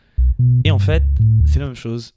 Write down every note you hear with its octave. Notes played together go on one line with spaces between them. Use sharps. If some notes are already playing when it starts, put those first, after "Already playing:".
B1
B2
G2
C#2
A2
D2